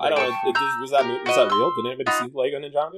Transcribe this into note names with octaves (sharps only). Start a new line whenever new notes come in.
G5 A5 C#6
A#5 E6 G6
G4 A#4
F#4 B4 D#5
C6 E6
D#4 F4 F#5 B5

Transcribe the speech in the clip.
I don't know. It, this- was that was that real? Did anybody see Lego Ninjago?